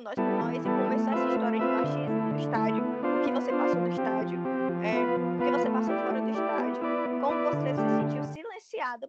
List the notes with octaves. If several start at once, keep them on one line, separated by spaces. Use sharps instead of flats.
G3 B3 E4 A4
E3
G3 B3 E4 A4
A3
C4 F4 B4 E5
A3
C4 F4 B4 E5
D3
A3 E4
D3
A3 E4
B3
D4 F4 C5
B3
D4 F4 C5
F3
C4 G4
F3
C4 G4
F3
B3 F4 B4
F3
B3 F4 B4
A3
E4 G4 D5
A3
E4 G4 D5
B3
E4 B4 D5
B3
E4 B4 D5
D3
A3 D4 G4
D3